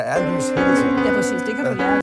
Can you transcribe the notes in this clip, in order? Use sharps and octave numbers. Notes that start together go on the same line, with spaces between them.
C4 D4
B3 C#4
C4
B3
B3 C#4